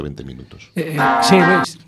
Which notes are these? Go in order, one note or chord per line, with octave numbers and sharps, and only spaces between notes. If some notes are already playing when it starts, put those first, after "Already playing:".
C3 A#3 C4
C4 G4 A#4